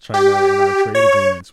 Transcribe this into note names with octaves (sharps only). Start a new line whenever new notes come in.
G4
C#5